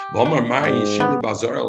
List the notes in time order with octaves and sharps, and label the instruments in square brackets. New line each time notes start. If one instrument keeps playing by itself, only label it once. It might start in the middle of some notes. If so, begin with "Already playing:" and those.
Already playing: [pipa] G4
D4
[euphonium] G#2 [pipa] G4
[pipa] B3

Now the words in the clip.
How